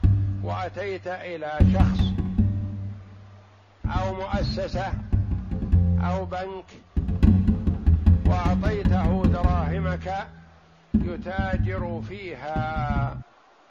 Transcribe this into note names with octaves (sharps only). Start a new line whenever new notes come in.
G2
F#2
F#2
F#2
F#2
G2
A2
G#2
A2
A#2
A2
A#2
G#2
G2
F#2
F2
F#2
F2
E2
F2
F2
F#2
F2
F2
E2
F2
F2
F#2
F2
F#2
F#2
F2
E2
E2
F2
G#2
G2
G#2
A2
A#2
B2
A#2
B2